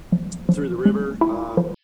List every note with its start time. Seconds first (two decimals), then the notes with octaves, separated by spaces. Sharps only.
0.12 F3
0.49 F3
0.85 G#3
1.21 E4
1.57 F3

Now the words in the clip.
through the river. Uh,